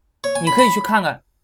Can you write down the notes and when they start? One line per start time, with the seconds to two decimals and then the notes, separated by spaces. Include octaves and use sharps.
0.24 C#5
0.35 G#5
0.47 B5
0.59 B5